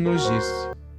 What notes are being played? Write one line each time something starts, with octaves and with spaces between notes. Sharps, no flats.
A#4
F#4
C5